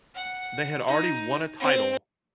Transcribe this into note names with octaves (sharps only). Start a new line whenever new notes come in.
F#5
D#4
C4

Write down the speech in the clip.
They had already won a title